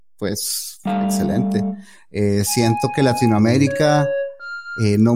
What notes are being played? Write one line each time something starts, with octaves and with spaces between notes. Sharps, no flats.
G3 A3 F5
G#5
G#2
C#5
F6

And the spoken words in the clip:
pues excelente. Eh, siento que Latinoamérica eh, no